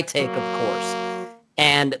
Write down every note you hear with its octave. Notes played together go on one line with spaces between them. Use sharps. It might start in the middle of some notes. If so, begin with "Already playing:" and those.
F#3 A#3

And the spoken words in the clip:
take, of course and